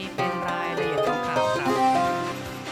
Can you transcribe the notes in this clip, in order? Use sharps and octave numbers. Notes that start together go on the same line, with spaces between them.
F3 G4
D4
D3 G#4
D#5
B3 F5
D#4 C5
F4
C4 G#4
G4
F3 F5